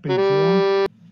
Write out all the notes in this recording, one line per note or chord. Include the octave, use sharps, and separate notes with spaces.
F#3
G3